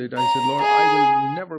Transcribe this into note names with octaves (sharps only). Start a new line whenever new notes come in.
A#5
G#4